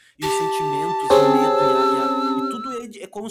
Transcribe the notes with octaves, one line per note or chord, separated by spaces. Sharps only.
G4 A5
C4 C#4 G4 G#4 E6